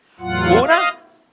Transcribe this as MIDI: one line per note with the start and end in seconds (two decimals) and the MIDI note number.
0.20 0.59 40
0.20 0.59 45
0.20 0.59 54
0.20 0.59 65
0.20 0.59 78
0.62 0.89 75
0.62 0.89 77